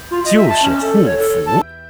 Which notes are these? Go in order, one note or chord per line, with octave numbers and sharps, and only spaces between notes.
F4
D#5
E5
A5
C#4
A4
C#5
A4
A5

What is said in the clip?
就是护福，